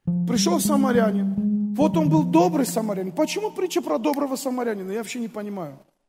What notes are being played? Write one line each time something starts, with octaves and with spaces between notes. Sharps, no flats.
F3
G3
G#3
G3
G#3
G3
F3
D#3
F3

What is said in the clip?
Пришел самарянин. Вот он был добрый самарянин. Почему притча про доброго самарянина? Я вообще не понимаю.